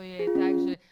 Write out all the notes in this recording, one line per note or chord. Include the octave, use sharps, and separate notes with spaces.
G#4
F4
C#4